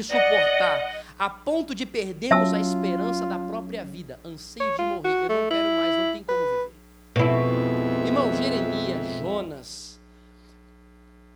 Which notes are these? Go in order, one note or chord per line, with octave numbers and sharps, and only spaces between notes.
D5 D#5 F#5
F#3 C#4 F4 E5 A5 E6
C#5
F4
F#4
A3
E4
B4
F2 B2 G#3 E4 E5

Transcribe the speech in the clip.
suportar, a ponto de perdermos a esperança da própria vida, anseio de morrer, eu não quero mais, não tem como viver. Irmão, Jeremias, Jonas,